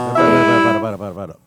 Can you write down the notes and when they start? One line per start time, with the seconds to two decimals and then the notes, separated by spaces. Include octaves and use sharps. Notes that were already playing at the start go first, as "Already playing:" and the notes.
Already playing: B2
0.15 E2 E4 E5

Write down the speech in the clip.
Para, para, para, para, para, para, para.